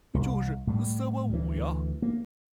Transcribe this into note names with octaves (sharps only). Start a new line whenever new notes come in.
C2
A2 G3
D2 E3
A#3